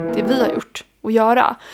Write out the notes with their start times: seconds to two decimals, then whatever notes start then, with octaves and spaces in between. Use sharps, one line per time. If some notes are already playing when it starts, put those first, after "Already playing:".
Already playing: E3
0.08 A#3
0.24 G4
0.39 D#4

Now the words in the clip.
det vi har gjort att göra.